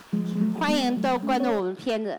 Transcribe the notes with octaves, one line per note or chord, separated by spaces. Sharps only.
F3 G#3
G#3
F#3 A3
G#3 B3
F#3 A3
A3 C#4
C#5